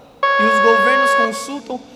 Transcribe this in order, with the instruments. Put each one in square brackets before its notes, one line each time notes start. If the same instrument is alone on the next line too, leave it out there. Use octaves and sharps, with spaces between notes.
[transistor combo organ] C#5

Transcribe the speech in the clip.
e os governos consultam